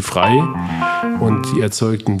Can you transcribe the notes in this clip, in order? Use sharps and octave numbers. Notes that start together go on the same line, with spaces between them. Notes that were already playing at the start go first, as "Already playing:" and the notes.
A5
C3
F2
E2
F4
A#3
F#2
C3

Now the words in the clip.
frei und die erzeugten